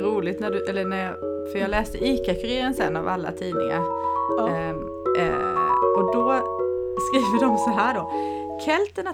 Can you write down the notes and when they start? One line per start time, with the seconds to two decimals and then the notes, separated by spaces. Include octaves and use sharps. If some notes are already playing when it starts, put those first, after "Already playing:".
Already playing: D#4 A#4 C#5
0.46 F#4 A#4 C#5 E6
0.84 E6
1.22 D#4 G#4 C#5
2.00 F#4 A#4 C#5
2.76 D#4 F#4 A#4 C#5
3.52 E4 A#4 C#5 E6
3.78 B5
3.90 A#5
4.04 B5
4.16 C#6
4.29 E4 G#4 C#5
5.05 F#4 B4 E6
5.32 D#6
5.43 E6
5.56 C#6
5.69 B5
5.82 F#4 A#4 C#5 C#6
5.95 A#5
6.08 E5
6.20 C#6
6.59 F#4 B4
6.97 C#6
7.10 C#6
7.23 B5
7.35 E4 A#4 C#5 A#5
7.48 G#5
7.61 B5
8.11 D#4 G#4 B4 G#5
8.50 E5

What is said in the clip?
roligt när du, eller när jag, för jag läste ICA-Kuriren sen av alla tidningar. Ja. Ehm, eh, och då skriver de så här då. Kelterna